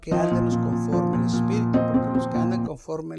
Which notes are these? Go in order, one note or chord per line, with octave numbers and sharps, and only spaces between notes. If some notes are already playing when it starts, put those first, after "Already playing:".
F3 D#5
A#2
A#2
A#2
F3
A#2
A#2
A#2
C4 D#5
C4
C4
A#2